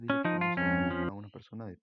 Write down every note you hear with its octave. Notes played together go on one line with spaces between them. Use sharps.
C#4
F3 D#4
F4
F2 C#4
F3